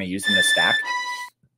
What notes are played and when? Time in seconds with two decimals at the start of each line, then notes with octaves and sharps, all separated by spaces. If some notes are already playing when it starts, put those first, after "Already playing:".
0.24 A6
0.85 B5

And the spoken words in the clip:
to use them in a stack